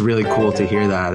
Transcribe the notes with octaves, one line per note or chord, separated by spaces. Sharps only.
A3 G4 A4 D5
A4 C5 C#5
A4 F#5
G5 C6